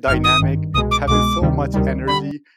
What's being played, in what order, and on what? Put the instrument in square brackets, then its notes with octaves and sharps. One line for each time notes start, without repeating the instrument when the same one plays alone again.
[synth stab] G#1 [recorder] F6
[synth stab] G2 D#3
[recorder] D#6
[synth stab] G#1 G2 D#3
[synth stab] C2 B2 G#3 [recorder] D#6
[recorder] D6
[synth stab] C2 B2 G#3 [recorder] D6
[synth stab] D2 C3 D#3 G3
D2 C3 D#3 G3
[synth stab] D3 G3 [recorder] B5